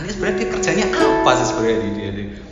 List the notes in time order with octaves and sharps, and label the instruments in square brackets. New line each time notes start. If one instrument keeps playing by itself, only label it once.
[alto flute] F#4
[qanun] E4 A4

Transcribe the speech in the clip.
Ini sebenarnya dia kerjanya apa sih sebenarnya dia, dia, dia?